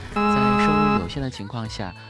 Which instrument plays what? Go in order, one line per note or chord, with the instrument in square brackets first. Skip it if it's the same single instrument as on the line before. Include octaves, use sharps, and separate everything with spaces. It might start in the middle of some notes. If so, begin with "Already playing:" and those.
[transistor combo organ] G#3 E6